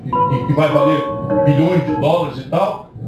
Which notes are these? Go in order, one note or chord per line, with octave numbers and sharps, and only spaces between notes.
F4 B4 B5
D#4 A#4 C#5 C#6
D#4 A#4 C#5
D#4 A#4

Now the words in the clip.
e que vai valer bilhões de dólares e tal,